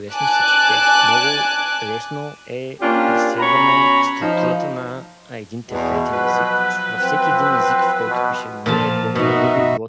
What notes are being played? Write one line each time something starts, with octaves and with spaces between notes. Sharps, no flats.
G#5 A5 D6 F#6
A#3 C#4 D4 F4 G4
B2 C#4 C#5 A#5 B5
F3 D#4
E2 B2
F3 F#3 B4
C4
B2
A#2 F3 A5
B2 D#4 F#4 E5